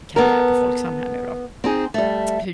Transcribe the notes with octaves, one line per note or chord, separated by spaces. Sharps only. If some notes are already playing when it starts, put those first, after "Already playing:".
B3 A4 A#4
C4 D#4 G#4
G3 A3